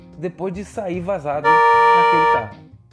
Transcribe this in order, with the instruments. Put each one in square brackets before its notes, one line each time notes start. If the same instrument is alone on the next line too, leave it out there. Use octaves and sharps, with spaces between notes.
[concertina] A#4 D5